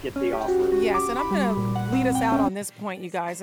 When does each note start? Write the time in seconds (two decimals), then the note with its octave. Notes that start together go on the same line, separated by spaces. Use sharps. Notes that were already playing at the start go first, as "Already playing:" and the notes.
0.16 C#4
0.33 G4
0.48 F#4
0.72 F#4
0.94 D6
1.19 B5
1.31 G3
1.57 A#2
1.76 F#5
1.93 C4
2.15 G5
2.32 C#4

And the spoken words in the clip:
get the offer. Yes, and I'm going to lead us out on this point, you guys.